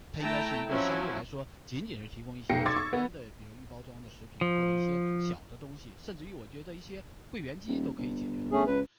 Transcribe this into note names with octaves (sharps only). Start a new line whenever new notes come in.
A3 E4 G5 A5 A#5
F3 F#3 C4 C#4 E4
F1 B1 G5 A#6 C7 C#7
C6 D6 E6 G#6 A6
C#6
B3
F3
D#1
G1
A3 C#4 G#4
C#2 B4